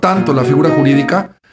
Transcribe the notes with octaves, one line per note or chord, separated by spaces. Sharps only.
A#2
F#3
D#4
A#3